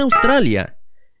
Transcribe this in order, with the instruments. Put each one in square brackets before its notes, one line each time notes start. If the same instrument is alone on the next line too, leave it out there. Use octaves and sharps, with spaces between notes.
[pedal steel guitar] E5
G#4
A#4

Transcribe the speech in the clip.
Australia,